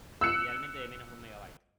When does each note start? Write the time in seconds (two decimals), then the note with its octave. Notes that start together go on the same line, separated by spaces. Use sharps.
0.21 E6 F#6 C#7